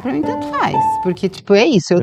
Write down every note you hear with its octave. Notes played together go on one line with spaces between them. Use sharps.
D4
A5